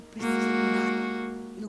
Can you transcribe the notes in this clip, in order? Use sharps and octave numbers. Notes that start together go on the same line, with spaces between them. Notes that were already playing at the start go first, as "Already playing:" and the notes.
G#3 A#3 F#4